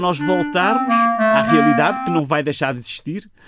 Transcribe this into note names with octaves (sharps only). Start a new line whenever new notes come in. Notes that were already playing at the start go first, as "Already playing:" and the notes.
D4
C4
A#3
A3
A#3
C4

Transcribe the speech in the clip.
nós voltarmos à realidade, que não vai deixar de existir,